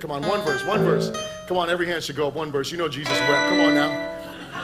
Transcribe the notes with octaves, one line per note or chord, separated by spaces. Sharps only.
G#3
G4
A1
D#5
D4 E4 B4 B6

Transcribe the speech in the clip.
Come on, one verse, one verse. Come on, every hand should go up one verse. You know Jesus wept. Come on now.